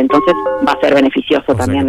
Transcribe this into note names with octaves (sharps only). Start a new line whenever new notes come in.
G4
D#4
C5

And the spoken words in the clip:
Entonces, va a ser beneficioso O también.